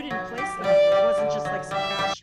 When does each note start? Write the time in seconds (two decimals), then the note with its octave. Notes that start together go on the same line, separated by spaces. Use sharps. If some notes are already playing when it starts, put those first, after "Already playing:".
Already playing: B3
0.10 F#3
0.38 G4
0.64 G3 D5
0.92 G3
1.18 D3
1.45 F#3
1.71 G3 E5
1.99 G3